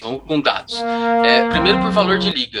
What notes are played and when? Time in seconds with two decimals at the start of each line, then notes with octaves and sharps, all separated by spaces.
0.70 A#3
1.53 F#3 C4
1.91 C#2